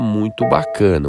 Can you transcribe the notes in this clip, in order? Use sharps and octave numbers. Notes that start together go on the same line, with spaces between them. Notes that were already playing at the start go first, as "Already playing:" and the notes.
Already playing: E5
A4 E5 G5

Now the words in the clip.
muito bacana,